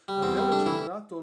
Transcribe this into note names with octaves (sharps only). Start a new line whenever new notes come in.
G3
E2 C4
G3
A3 D4
E3 E4